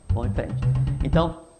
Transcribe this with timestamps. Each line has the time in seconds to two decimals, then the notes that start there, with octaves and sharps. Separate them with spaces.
0.09 F#2
0.23 G2
0.36 A2
0.49 B2
0.62 B2
0.75 C#3
0.87 C#3
1.00 D3
1.13 E3